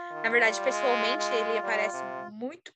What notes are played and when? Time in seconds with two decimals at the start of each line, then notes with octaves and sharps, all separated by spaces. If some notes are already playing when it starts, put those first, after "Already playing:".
Already playing: F4
0.11 D#3
0.41 G3
0.72 G#3
1.17 G#3
1.63 G3
1.93 C3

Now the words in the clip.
Na verdade, pessoalmente, ele aparece muito